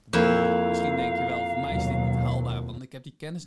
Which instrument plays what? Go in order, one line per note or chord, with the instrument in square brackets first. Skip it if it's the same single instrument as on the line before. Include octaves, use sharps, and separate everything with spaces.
[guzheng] F2 E4 [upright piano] A#3 [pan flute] F5
[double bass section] D#2 B2 F#3